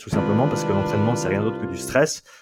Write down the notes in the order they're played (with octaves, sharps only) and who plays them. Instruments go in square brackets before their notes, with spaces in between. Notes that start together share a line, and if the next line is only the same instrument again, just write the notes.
[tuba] C2 [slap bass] D#3 G#3 C4 [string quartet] D4 B4 [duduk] F4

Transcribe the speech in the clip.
tout simplement parce que l'entraînement c'est rien d'autre que du stress